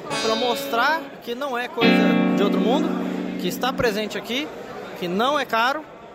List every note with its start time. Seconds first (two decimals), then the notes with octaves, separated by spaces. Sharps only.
0.10 A3 C#4
1.81 F#3 A#3 C4 D4 F#4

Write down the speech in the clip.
para mostrar que não é coisa de outro mundo, que está presente aqui, que não é caro,